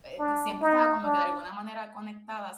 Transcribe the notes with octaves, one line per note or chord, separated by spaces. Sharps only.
D4
D#4
D4